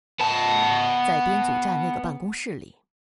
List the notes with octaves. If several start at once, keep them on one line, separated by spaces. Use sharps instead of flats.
B3 A5